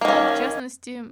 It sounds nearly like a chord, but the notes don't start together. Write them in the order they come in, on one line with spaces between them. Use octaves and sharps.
A#3 D#3 C#4